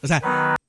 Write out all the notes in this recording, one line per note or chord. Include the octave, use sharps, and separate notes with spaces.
D#3 F#3 B3 D#4 B4